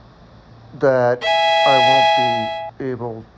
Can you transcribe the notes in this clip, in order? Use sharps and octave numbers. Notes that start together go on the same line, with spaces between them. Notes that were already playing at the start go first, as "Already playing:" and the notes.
E5 G#5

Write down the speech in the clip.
that I won't be able